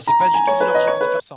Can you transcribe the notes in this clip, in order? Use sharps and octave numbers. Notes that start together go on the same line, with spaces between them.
A#5
A#5
G#5
C#5
B4
D#5
C#5
B4